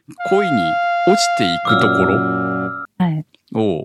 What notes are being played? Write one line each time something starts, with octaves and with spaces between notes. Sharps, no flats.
F5
F#2 A#2 F#3 D6 E6 F6